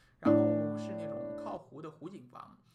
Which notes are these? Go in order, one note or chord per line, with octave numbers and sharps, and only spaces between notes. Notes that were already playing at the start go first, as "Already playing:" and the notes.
A2 D4